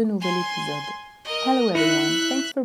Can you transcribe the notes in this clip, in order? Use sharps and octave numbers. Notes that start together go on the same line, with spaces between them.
G#5 C6
A#4 D#5
E4 E5 F#6 C#7